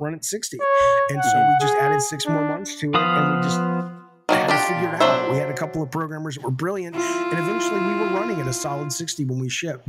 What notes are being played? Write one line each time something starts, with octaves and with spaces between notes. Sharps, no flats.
C#5
F#5
G#4
D4
F3 B3 B4 F5 D#6
D#3 F#3 A#3
D4 F4 G4
F#3 D4 C5 E5
E4 F4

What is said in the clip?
run at 60, and so mm-hmm. we just added six more months to it, and we just had to figure oh. it out. We had a couple of programmers that were brilliant, and eventually we were running at a solid 60 when we shipped.